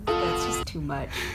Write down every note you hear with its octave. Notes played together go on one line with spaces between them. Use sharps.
B2 F4 A4